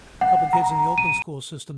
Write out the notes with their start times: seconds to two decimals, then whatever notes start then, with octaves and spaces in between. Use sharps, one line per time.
0.21 F#5
0.53 A#5
0.98 D#7